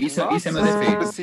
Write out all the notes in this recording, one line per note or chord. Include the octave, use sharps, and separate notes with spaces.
G#3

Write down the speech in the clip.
Isso, Nossa, isso é meu defeito.